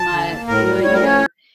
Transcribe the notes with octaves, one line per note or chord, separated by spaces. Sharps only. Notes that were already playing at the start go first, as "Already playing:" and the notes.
Already playing: A5
D3
A#3
A2 A#4
G3
A2 C#5
A#4
C#4 C#5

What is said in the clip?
mal, öh, ihr,